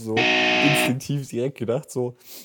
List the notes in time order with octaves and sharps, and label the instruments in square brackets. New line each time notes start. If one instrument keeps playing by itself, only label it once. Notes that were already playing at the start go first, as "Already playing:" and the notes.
[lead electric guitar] D#4 F#4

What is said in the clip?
so instinktiv direkt gedacht, so,